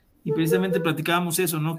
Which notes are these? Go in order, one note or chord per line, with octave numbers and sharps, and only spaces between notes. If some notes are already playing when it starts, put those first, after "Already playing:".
A4
A#4
B4